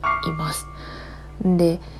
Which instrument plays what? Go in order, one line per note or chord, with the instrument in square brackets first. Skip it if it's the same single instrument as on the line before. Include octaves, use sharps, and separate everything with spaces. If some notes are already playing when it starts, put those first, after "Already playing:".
[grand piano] C#6 D6 F6 C7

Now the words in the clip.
います。で